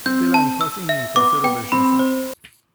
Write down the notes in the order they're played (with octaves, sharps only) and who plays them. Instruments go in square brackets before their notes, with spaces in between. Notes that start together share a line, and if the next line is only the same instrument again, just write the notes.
[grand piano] C4 [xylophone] G6
[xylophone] A5
E6
E5
[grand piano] B3 [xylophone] D6
[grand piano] B3 [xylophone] G5
[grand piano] C4 [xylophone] B5
[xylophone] C5